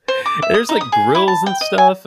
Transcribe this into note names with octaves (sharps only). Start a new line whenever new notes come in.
C5
D6
E5
D#6
D#4
D#6
G#4
E4
A5
G5
D#5
G#5